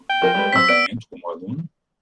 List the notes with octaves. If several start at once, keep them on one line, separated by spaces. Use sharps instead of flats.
G5
F3 A#4 G#5
G3 G#3 B4
F#3 C4 E6 B6
B3 D5 D7